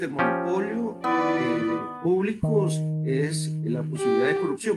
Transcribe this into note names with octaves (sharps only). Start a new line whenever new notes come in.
F3 C#4 G4
D#3 B3 E4 B4 D5
D#3
G4